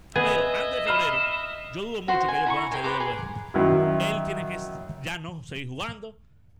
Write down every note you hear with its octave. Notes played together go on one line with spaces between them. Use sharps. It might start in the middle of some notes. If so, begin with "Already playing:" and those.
B3 G#4 D#5 E5
B5 F6 C7 E7
F#4 C5
G#5
E4 A#5 C#6
G#4 B4 G5 G#5
B4 C5 A#5 D6
G#4
F#2 D#3 E4